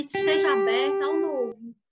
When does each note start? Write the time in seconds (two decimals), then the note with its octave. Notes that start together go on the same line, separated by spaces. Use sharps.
0.15 G4